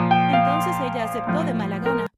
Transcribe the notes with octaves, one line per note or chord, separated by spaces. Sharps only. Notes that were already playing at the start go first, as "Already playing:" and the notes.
Already playing: A#2 F3
G5
F5
A2 F3
A#4